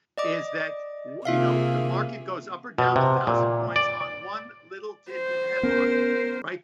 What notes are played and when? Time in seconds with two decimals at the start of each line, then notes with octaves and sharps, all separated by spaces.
0.18 D5 D#5 D6
1.25 C3 A#3 F4 G#4 E5 F5
2.78 B2
2.96 C3
3.27 A#2
3.76 D5
5.11 C5
5.63 B3 C#4 A#4